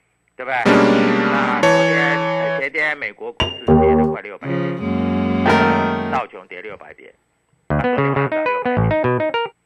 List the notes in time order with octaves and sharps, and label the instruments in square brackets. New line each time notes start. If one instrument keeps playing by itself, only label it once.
[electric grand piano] B2 G3 G#3 A#3 C#4 D4
E3 C#5 A5
[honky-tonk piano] F7
D#2
[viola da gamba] C#3 F3
F#2 G#3 A#3
[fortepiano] D#3 A3 A#4
[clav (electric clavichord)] D2
B3
C#3
C#3
D#4
B4
B3
A1
D#4
B2
D#4
A#4